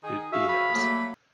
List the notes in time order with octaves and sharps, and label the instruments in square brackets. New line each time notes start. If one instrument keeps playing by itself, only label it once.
[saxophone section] D#3 D#4 G#4
[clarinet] F#4 [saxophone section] G#4 F5 [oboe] E5
[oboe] B5
[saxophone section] F#3 G3 A3 [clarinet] A#3